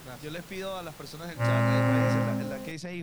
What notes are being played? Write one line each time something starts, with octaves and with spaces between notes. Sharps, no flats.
A#2 G#3 C4